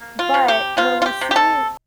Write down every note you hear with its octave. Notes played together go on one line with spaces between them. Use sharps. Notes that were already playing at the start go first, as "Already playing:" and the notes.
Already playing: A#3
F4
C3
G4
C3 F4
F4
G4
C3
G4
A4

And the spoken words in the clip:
But when we see